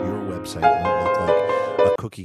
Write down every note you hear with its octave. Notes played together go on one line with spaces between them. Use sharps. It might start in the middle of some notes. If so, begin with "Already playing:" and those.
Already playing: G#2 F3 C4 D#4
F5 G#5
C5
C5
B4 D5
C5
B4 D5